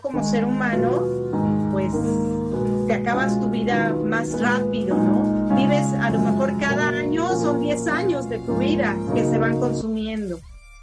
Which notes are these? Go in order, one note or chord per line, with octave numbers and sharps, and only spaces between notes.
D#3 G#3 D#4
B2 F#3 B3 F4
G#2 D#3 G#3
G#2 D#3 A#3
B2 G#3 B3
B2 G#3 C#4 F4
D#3 F#3 B3 F4
A#2 G#3 B3
A#2 G#3 D#4
C#3 G#3 C#4 F4
F#2 F3 G#3
B2 F#3 A#3
A#2 F3 A#3 C#4 F4
B2 F#3 C#4 F4
G#2 F3 A#3 C#4 F4
C#3 F#3 A#3 D#4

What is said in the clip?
como ser humano, pues te acabas tu vida más rápido, ¿no? Vives a lo mejor cada año, son 10 años de tu vida que se van consumiendo.